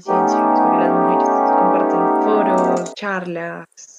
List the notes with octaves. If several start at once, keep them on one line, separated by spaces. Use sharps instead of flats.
A3 B3 C#4 D#4 G4